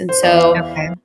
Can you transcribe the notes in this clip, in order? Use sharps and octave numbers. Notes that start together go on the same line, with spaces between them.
C5
E2 E3 D5
F5